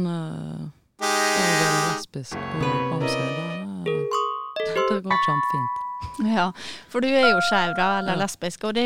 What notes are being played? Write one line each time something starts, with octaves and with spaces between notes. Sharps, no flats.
G#3 D#4 G4
F#1 C#2 C#5
C3 B3 B4
C#4 E4 A#4 D5 D#5
G#4 A#4
C6 C#6 D#6
A4 D#5
G4 C5 C6 E6
B5 C#6 A6
F5 F6